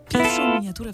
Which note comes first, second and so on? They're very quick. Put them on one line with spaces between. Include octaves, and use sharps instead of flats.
B3 E4 A4 F4